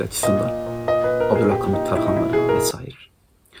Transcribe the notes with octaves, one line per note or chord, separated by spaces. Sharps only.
A#2 D#5
A#2
A#2
A#2 D#5
B4
A#2
A#4
A#2 G#4
A#2 G4
A#2 D#4
A#2 E4
D#4
B2 E4
G#4
B2
A#4